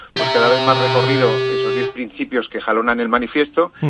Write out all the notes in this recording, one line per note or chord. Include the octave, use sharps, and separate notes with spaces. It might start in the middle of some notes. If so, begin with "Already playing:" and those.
G4 E5